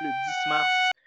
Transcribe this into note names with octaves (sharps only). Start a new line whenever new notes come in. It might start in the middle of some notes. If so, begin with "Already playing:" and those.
Already playing: G5
F#5